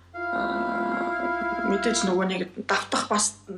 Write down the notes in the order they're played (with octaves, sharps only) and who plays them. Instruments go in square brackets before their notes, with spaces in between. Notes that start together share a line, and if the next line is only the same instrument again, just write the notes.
[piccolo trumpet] E4 [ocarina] F4 [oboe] F5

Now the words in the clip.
мэдээж нөгөө нэг давтах бас